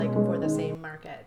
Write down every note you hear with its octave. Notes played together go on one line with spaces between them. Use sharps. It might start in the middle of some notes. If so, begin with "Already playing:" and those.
Already playing: B2 G#3 C#4
G#3
D#3